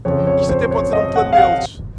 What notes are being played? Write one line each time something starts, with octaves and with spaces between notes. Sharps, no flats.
F2 C#3 C#5
C#5
C#5
C5
C#5
D#5
F#5
F5
F#5